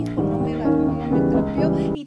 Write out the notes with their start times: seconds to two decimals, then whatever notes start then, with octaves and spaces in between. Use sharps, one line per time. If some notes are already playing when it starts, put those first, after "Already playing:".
Already playing: A#1
0.17 G#2 D#3 G3
0.40 D#2
0.65 D#3 A#3 C#4
0.88 D#2
1.10 C#3 E3 G3 B3
1.34 C#2
1.57 C#3 E3 G3